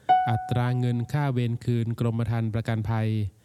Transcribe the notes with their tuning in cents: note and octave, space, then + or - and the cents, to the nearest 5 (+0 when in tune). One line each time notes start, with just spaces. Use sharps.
F#5 +5